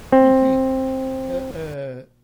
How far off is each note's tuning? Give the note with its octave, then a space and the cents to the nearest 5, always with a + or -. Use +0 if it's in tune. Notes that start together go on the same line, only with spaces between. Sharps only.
C4 +10